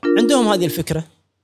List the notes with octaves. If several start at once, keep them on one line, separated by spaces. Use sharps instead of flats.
D4 F4 A#4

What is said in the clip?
عندهم هذه الفكرة.